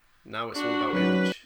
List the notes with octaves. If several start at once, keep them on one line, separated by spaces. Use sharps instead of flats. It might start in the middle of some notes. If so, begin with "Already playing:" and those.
D4 F#4
F#3 C#4 D#4 B4